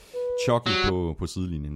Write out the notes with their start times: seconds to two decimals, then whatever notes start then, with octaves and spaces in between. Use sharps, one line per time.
0.15 B4
0.67 F#3 G3